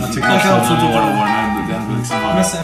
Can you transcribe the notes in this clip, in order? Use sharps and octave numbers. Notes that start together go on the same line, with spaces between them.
E4 D#5 F#5 G#5
G4 A#5
E4 G4 B4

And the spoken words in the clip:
jag tycker Jag kan också några år när det ändå liksom har, Men sen